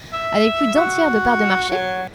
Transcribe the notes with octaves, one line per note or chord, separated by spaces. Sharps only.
E5
F#4
F#3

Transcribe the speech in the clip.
Avec plus d'un tiers de part de marché,